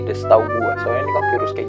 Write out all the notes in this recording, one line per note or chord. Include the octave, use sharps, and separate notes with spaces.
E5
D#4
D5
F5
F4
D5
B5
G#5
D#5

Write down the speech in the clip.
deh setahu gue soalnya ini kan virus kayak